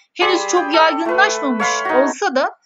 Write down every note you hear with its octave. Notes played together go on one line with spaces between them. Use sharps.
G3 G#4 C6 D6
G5
A4
A3 B4
C#5 F5 B5 C6
D#4 F#4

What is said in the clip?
henüz çok yaygınlaşmamış olsa da